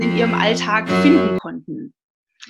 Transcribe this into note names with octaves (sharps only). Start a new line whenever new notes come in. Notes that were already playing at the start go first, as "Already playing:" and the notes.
Already playing: F2 F3
F#2 F#3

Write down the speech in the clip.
in ihrem Alltag finden konnten.